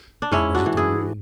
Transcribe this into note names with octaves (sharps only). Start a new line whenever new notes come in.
D4
G#2 C#4 E4
D4 F#4
E3
E4 G#4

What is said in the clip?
nou, waar zitten we nu in?